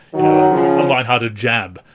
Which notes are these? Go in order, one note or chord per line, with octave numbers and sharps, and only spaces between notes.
D#3 F#3
C#3 F3